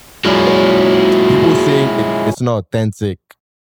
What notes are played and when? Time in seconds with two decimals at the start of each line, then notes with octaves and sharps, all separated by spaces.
0.25 F#2 A#2 C#3 F#3 G#3 E4